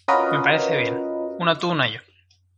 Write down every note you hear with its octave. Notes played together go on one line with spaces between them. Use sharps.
C#4 F4 F#4 A#4 B4 D#5